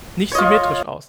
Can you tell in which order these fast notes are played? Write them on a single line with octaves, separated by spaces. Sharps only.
C#5 D#5 F4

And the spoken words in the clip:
nicht symmetrisch aus.